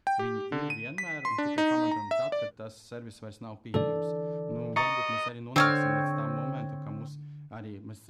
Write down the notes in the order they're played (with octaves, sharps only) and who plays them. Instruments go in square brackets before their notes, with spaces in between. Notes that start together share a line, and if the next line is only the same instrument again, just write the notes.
[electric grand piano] G5
G4
D3
D#7
B6
C6
D4
D#4
A#5
E5
D5
[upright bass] D3 E3 [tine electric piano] A4 D5
[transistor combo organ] D#5 [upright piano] A#5 C#6 A6 [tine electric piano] C#7
[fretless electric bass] D3 [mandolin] C4 C#5 F6